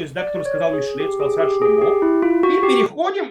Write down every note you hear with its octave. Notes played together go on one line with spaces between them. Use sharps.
D5
C#5
G#4
G4
G#4
G4
G#4
G4
E4
F4
F#4
G4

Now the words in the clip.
есть, да, которые сказал Мишлей, сказал Срад Шломо, и переходим